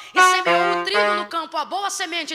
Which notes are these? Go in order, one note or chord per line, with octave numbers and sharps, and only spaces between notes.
F#4
F3
G#3